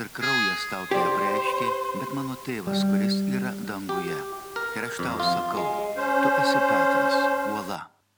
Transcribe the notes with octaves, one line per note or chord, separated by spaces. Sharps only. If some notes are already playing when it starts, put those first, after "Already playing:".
G#4
G4 C5 D5
G3
G4
A#4
F2
F4
G#3
C#4 C5